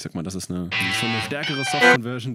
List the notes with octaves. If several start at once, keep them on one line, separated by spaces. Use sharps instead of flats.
A2
F#5 G5
A3 F#5
F3 B3 C4